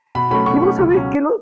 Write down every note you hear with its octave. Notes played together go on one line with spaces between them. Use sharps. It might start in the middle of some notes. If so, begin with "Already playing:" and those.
B2 B5
F#3 A3 C#4 B5
B2 C#6
F#3 A3 C#4
C#2
B2 F#3 C#4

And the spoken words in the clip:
Y vos sabés que